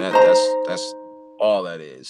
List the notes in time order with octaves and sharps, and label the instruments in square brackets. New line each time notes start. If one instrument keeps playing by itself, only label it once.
[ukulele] D#4 C5 A#5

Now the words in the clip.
That that's that's all that is.